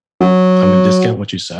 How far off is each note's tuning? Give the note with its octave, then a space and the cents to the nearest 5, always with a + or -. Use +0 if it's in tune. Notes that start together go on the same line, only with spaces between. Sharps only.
F#3 -10